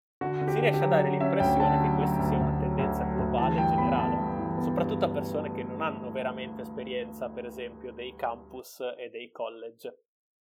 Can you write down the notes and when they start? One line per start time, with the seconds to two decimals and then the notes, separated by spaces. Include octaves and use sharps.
0.21 D3 F#4
0.41 D3
0.48 G4
0.61 D3
0.74 G4
0.81 F#3
1.01 F#3
1.20 C#4 E5
1.40 D2 G5
1.60 D3 A5
1.80 F#3
2.00 F#3
2.19 D2
2.40 D2
2.59 F#3
2.79 D2
2.99 F#3
3.19 D2
3.38 E3 A5
3.58 G2 G5
3.78 B3 B5
3.98 B3 A5
4.18 G2
4.38 E3
4.57 B3
4.77 G2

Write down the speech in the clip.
si riesce a dare l'impressione che questa sia una tendenza globale e generale soprattutto a persone che non hanno veramente esperienza, per esempio, dei campus e dei college,